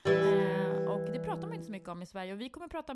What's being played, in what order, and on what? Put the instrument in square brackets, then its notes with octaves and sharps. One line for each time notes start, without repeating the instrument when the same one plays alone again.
[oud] E3 G3